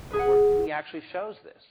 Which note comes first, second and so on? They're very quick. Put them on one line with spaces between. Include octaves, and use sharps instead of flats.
B4 G#4 G#5 F#5